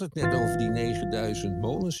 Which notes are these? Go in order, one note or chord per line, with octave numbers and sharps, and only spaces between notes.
G#1 E3 F4 F5 A6